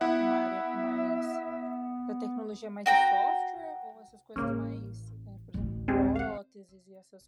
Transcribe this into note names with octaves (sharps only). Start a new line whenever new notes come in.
B3 E4 E5 F#5
F#4 G5 A#5
A1 C#3 A#3 C#4
A1 D2
G3 G#3 C4
F5 F#5